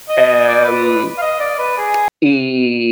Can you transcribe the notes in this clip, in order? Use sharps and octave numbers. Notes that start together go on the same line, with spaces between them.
D#5
D#5
D5
B4
B4
F5
D#5
D5
B4
G#4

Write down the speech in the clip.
Eh, i,